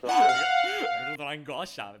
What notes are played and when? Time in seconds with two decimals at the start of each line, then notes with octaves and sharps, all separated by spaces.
0.09 F#5
0.29 F5
0.68 F5